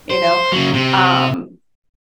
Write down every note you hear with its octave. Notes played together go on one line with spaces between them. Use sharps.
C5
C#3 F#3
C3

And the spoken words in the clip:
You know, um,